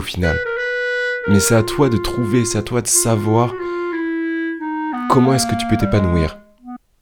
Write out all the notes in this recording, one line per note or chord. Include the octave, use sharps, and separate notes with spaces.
B4
A#4
B4
A#4
F4
F4
F#4
F4
E4
D#4
B3
A#3
G3
G#3
B3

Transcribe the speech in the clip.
final. Mais c'est à toi de trouver, c'est à toi de savoir comment est-ce que tu peux t'épanouir.